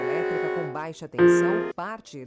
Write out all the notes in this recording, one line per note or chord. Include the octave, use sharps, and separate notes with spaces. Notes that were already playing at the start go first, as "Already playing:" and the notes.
Already playing: C#3 G#3 C4 F#4
C3 D#3 F3 A#3 F4 G#4